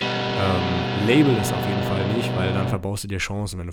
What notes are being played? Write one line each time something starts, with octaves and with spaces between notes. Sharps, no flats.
B2 G3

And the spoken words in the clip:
ähm, label das auf jeden Fall nicht, weil dann verbaust du dir Chancen, wenn du